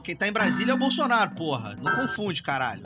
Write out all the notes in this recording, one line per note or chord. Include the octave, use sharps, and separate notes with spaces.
G3 B3 A6
E6 F#6 G6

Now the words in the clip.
Quem tá em Brasília é o Bolsonaro, porra. Não confunde, caralho.